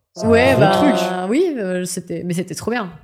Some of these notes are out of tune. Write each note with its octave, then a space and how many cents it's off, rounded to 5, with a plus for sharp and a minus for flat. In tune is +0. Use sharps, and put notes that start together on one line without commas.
F3 +0 D#5 +40